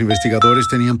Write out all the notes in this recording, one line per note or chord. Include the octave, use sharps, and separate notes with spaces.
F5
E6